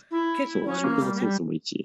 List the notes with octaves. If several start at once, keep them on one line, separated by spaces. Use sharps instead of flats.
E4
C#4
A#3
G3
G3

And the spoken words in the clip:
そう、結構あれで食のセンすね。スもいいし。